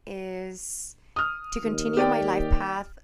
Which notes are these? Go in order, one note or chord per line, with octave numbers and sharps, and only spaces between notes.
D#6 F6
D#2
G4 D5 G5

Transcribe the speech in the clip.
is to continue my life path